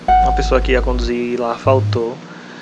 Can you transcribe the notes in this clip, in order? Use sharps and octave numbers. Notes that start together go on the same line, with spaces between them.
G#1 F#5
G#2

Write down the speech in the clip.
uma pessoa que ia conduzir lá faltou.